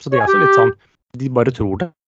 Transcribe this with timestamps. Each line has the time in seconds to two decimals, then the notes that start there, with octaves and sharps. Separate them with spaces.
0.12 C#5
0.20 G#5
0.27 G4